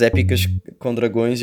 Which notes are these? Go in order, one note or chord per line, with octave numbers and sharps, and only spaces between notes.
F#2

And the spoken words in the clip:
épicas com dragões.